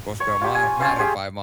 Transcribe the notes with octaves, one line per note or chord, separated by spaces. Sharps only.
C#5 C#6
F4 G4
G#5
C#4 C5 F5 A5
G4 G#4 C5